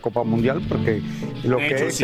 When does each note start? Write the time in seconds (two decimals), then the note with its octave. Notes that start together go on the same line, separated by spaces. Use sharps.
0.22 D3 F3 A3 A4
0.72 D3 F3 A3
1.22 B2 G#3 C#4 A4
1.48 G#4
1.72 B2 G#3 C#4 G4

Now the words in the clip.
Copa Mundial porque lo De que hecho, es sí,